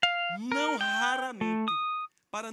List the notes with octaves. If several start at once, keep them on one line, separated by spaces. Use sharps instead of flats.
F5
A#4
G5
A3
D#6